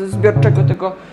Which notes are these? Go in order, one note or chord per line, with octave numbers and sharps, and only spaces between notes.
A2
A2 C#3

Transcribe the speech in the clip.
zbiorczego tego